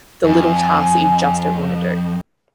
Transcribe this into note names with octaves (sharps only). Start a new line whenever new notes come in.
F2 G#5